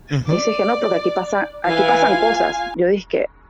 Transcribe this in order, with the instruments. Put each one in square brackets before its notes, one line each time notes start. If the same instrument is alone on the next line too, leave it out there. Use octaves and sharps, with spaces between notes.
[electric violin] D5
[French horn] E3 [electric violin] F5 G#5
[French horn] F4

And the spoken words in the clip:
Ujú. Dice que no, porque aquí, pasa, aquí pasan cosas. Yo dije que,